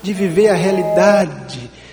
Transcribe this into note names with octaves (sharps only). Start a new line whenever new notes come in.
E5
F#3 G#4
G#3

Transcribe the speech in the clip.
de viver a realidade